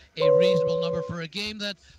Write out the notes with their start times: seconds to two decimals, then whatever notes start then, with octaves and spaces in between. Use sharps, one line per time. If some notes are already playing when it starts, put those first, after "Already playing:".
0.20 B4 C#5 C6